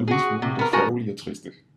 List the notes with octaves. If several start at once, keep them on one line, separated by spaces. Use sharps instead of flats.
F#4 G#4
C3
B3 A#4
F3 F#4 A#4 G#5